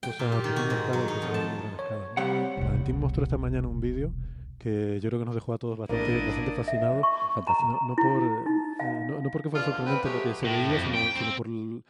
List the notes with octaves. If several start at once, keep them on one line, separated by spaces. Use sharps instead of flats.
G5
A#2
G4
D#3
F#4
G#2
F#3
D#4
F2
A5
C#5
C3 G3 F#5
E1 C2
A1 A#3 D4 E4 D#5
E5
C#6
A#5
E4
D#4
F5
D2 B2 D4 F4
D3
C4 B4
F#3 G#3 A3 G4
A2
F2
G5
C4